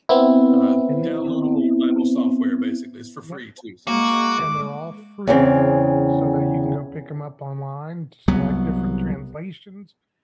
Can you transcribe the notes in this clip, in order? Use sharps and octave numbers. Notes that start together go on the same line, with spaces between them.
B3 C4 E4
G#3 A#3 F#4 D6
E2 C#3 C4
C2 F#3 B3